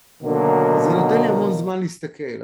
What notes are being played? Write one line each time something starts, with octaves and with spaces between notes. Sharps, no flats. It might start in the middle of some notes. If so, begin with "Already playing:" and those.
B2 D3 D#3 F#3 A#3